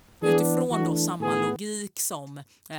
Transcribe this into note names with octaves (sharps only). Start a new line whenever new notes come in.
E3 B3 D4 G#4
E3 A3 D4 F#4
A2 E3 B3 G#4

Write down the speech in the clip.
utifrån då samma logik som eh,